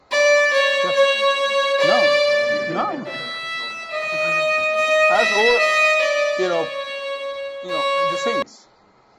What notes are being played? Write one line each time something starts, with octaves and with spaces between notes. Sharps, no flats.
D5
C#5
C#5
D5
E5
D#5
D#5
E5
D#5
D5
C#5
C#5
C#5